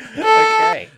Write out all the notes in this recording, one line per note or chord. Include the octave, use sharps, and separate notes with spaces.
A4